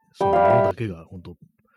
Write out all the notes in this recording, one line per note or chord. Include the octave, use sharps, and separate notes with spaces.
G3 G5
G3 F5
G3 E5